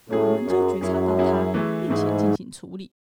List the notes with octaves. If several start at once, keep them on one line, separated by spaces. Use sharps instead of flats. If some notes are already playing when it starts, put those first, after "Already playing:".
A2 F#3 C#4 G#4
F#2 F#3 C#4 G#4
F#2 F#3 C#4 E4 G#4
F#3 C#4 E4 G#4
E3 A3 E4 G#4
G#2 E3 A3 E4 G#4